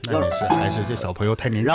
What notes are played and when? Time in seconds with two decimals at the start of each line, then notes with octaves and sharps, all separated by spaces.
0.13 C#5
0.21 D5
0.31 E5
0.41 F#5
0.49 A1 A2 E3 G#5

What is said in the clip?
要那你是还是这小朋友太年轻了？